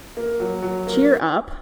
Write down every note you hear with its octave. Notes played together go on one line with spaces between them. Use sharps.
A#3
F#3
F#3
A#3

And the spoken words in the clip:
cheer up.